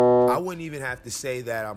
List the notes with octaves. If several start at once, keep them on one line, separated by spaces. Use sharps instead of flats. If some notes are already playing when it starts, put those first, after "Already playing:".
Already playing: B2